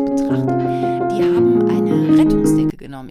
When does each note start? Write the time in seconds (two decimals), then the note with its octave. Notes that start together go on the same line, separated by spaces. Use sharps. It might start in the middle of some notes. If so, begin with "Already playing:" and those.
Already playing: C#4 G#4
0.11 C#4
0.29 C3
0.48 F4
0.65 F4
0.83 F4
1.00 F4
1.19 F3
1.36 A#2
1.55 G#3
1.73 G#3
1.91 D#3
2.09 D#4
2.26 G#3
2.44 D#3